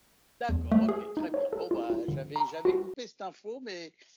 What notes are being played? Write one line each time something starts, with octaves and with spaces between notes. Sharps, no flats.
E2
A3
G#4
D#4
C#5
A4
F4
F4
D3
A#5
F#4